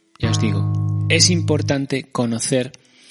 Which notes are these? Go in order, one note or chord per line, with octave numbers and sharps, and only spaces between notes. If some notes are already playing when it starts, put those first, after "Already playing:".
G#2 D#3